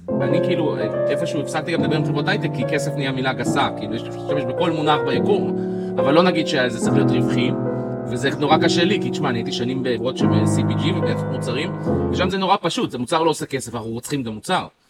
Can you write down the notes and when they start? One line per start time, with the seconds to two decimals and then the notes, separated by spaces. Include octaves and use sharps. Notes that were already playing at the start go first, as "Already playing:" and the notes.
0.08 C#2 C3 F3 G#3 C5
0.20 C#5
0.31 C5
0.81 D#5
0.93 D5
1.76 G1 G2 E3 G3
2.62 C#5
3.46 A#1 A#2 F3
4.29 C5
4.58 B4
4.86 A#4
5.14 A#1 A2 F#3 B4
5.98 C5
6.82 C2 B2 G#3
7.66 B4
8.50 C2 A#2 F#3
10.19 G#1 G#2 E3
11.02 B4
11.86 F2 C#3 F3 G#3 B4